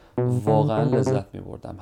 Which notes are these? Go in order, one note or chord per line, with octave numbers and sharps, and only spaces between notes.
B2
D3
D3
C3
C3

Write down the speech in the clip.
واقعا لذت میبردم.